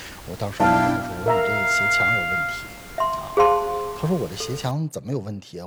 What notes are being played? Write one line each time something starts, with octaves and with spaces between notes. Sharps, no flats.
B1 D4 E4 F5 G5 A5 F6
A#4 E5 F5 A#5
E5 C6
G#4 C5 F5 A5 C6
A4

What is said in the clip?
我当时我就跟他说：“我说你这鞋墙有问题啊。”他说：“我这鞋墙怎么有问题啊？